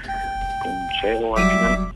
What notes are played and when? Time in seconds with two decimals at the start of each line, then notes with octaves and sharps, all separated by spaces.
0.08 G5
1.36 F#3 G3 E5 D6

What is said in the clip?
con cebo al final,